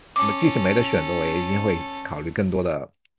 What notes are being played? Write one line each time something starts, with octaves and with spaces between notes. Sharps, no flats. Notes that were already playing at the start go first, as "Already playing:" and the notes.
C#4 A4 D6